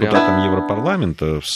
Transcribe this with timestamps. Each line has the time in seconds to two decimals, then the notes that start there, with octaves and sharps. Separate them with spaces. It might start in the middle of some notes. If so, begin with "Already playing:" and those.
0.14 B3 D4 E4 B4